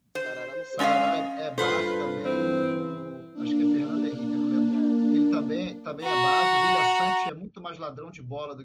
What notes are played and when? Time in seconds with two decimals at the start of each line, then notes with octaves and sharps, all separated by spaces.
0.15 C5
0.79 G#3 C#4 D5 D#5 F5
1.58 G2 F4 A4 B4 C5
2.25 E3 C4
3.33 A#3 D4
6.04 F#4 A#5